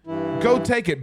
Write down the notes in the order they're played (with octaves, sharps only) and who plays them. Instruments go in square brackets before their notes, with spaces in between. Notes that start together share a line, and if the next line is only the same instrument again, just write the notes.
[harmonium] G2 E3 E4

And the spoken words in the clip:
Go take it.